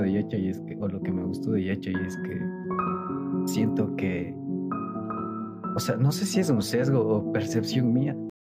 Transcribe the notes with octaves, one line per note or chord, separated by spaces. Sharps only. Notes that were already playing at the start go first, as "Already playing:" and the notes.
Already playing: A2
E3
E3
E3
E3
F#3
C#3
F#3
C#3
F#3 G#6
F#3
F#3
F#3
C#6
D#6
F#3 E6
C#3
F#3
C#3
C#3
C#3
C#3
F#3
A2 D#6
A2
D#6
F#3 E6
A2
F#3 E6
A2
F#3
A2
A2
E3
E3
A2
E3
A2
E3